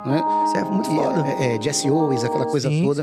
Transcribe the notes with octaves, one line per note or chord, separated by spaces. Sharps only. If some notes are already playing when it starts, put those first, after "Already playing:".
Already playing: G#3 G#4
D#4
G#3
D#4
C3
C3
C3
F3
D4
G#3
C5
G4
D#3
A#3
A#3
A#3